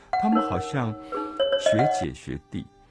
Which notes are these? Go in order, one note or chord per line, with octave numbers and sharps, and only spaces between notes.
F#5
D#4 A#4 C#5
D#4 G#4 B4
C#5
C#5
D#5
F#5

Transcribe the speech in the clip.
他们好像学姐学弟，